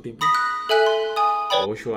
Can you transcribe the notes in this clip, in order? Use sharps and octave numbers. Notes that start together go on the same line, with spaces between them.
B5 D#6 A#6 B6
F#6
A4 E5 G#5 F#6 B6
C6
G#5 D#6
B4 C#5 D5 G5 B5